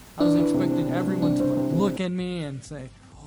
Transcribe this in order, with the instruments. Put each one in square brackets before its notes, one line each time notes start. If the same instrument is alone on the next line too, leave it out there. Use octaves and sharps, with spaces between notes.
[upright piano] E3 [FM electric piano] D4
[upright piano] E3
C3
C4
C3
G3
[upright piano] C3 [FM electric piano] D4
[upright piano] C4
C3
C3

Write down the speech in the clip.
I was expecting everyone to like look at me and say, "Oh,